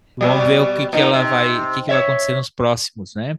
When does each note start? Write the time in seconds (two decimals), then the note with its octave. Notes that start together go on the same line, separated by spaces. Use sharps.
0.21 B2 G3
0.93 A#2 D#4
1.13 C3
1.89 C#5 E5